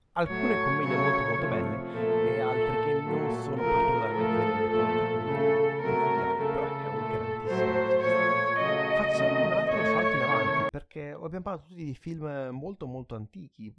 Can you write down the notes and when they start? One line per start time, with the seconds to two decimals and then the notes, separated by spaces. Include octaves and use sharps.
0.27 A2 F#3 A3 C#5
0.82 C#3 F#3 A3 C#5
1.38 C3 F3 A3
1.93 A#2 F3 A3 A4
2.48 A#2 A3
3.05 A#2 F#3 A3
3.59 C#3 F3 A3 A#4
4.15 A2 F3 A3 A4
4.70 A#2 F3 A3 A4
5.25 C#3 A3 A4
5.81 C3 F#3 A3 A#4
6.37 C#3 A3 A4
6.92 A#2 A3
7.48 A2 F#3 A3 C5
8.03 A#2 F3 A3 C#5
8.59 C#3 F#3 A3 D#5
9.14 C3 D#3 F#3 A3
9.69 A2 A3 C#5
10.25 C3 D#3 A3